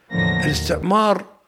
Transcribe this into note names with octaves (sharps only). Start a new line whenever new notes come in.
E2 A2 D3 F3 A#3 A#6
D#2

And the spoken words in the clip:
الاستعمار